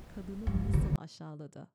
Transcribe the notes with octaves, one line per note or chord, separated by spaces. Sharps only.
G2
D3